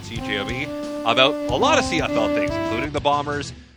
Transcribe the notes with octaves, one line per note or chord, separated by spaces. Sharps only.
C4
D4
C4
D4
E4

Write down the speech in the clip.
CJOB, about a lot of CFL things, including the Bombers,